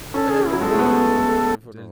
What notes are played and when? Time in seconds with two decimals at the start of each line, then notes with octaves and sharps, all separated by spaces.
0.14 C#4 A4
0.31 G#4
0.47 E4
0.53 F#3
0.61 G#3 A4
0.71 A3
0.79 B3